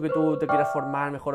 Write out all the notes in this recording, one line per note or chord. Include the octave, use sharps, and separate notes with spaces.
B4 C5 C#6
D5 E5 G5 C#6 D6 F6